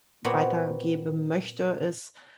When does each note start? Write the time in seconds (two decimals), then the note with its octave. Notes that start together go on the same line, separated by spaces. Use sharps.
0.24 A#2 B3 C4 F#4 B5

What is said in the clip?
weitergeben möchte, ist,